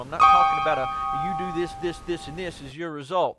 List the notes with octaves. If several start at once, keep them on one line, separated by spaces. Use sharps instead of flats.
G5 C#6 D#6